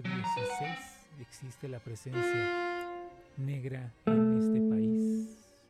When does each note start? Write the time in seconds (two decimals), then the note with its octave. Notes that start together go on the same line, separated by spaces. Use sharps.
0.05 F#3
0.24 A#5
0.37 B4
0.50 F#5
0.64 C4
2.13 F4
4.07 A3